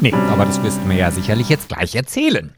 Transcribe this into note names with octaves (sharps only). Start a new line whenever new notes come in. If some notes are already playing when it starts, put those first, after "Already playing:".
C3 F#3 G3 C#4 D4